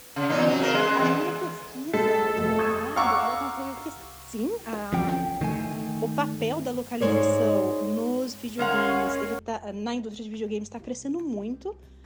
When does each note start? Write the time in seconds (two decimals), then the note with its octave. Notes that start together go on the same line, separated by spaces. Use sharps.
0.16 C#3
0.29 A#2 E3 D#4
0.47 F#3
0.60 C#3 A#4
0.74 G#3
0.99 E2 E3 B3
1.93 G#3 A4 B6
2.37 F2 A3
2.58 C#6 D#6 G#6
2.96 F5 F#5 A#5 C#6 D6 E6
4.93 F2 F3 C#4 G5
5.41 D#3 A3 G#5
7.01 G#2 C#3 G#3 C#5 D5
8.59 G#3 C#4 A#4 F5 F#5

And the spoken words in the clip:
E a minha pesquisa de doutorado, ela concluiu que sim, a, o papel da localização nos videogames, ele tá na indústria de videogames está crescendo muito